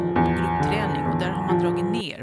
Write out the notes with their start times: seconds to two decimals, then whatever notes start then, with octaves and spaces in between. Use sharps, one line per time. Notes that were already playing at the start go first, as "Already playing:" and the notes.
Already playing: E2 F3
0.16 E2
0.60 D3
1.05 E2
1.49 F3